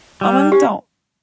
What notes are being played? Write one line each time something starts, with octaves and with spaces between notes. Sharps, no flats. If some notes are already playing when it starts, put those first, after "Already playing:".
G3
C#4 G4